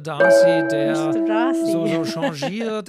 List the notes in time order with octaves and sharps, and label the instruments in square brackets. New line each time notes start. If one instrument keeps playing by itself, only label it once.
[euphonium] E4 [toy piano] C#5 G#5